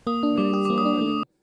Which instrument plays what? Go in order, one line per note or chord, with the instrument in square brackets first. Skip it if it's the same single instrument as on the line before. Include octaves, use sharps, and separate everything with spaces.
[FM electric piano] A#3 [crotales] D#6
[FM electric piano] D4 [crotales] D#6
[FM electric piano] G3 [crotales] D6
[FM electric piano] G4 [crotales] D#6
[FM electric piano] A#3 [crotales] D6
[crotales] D#6
[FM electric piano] D4
A3